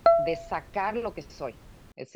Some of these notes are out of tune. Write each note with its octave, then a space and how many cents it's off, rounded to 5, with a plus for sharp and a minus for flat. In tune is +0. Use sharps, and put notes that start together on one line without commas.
E5 +30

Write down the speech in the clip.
de sacar lo que soy. Es